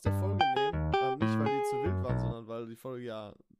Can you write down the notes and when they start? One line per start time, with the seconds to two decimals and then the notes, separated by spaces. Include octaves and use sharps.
0.06 G2
0.41 G5
0.57 G#4
0.73 D#2
0.94 G4
1.22 A2
1.46 G#4
1.86 F#2
2.09 B1